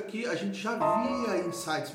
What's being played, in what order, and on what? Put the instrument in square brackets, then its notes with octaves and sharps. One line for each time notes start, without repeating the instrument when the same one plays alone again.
[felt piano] D#5 E5 A5 A#5 C6 D#6
C#5 C#6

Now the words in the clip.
que a gente já via em sites